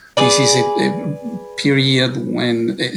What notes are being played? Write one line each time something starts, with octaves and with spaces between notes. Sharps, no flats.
G#4 B4 D5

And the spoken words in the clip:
This is a, a period when uh,